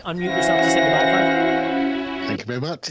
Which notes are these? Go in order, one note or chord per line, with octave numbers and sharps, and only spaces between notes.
E3 C#4 E4 F#4 C5 F5 F#5 A#6